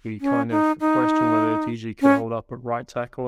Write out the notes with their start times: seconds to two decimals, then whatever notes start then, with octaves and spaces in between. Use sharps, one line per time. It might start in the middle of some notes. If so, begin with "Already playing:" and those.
0.21 C#4
0.51 D#4
0.80 D#4
2.02 C#4